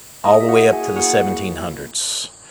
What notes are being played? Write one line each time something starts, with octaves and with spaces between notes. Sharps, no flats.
A#3 E4 G#4 D#5 D#6
E5
F#4 F#5
G#4 G#5
A#3 E4 F#4 G#4 F#5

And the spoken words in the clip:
all the way up to the 1700s.